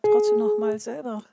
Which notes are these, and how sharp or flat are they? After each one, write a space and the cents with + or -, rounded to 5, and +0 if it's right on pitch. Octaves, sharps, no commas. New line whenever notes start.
G#4 +25